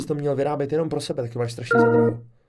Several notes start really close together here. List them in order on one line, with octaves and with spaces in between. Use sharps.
A#4 A#3 D#4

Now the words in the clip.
si to měl vyrábět jenom pro sebe, tak to máš strašně za draho.